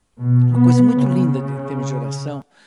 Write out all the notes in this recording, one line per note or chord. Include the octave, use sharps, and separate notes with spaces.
B2
B3
C#3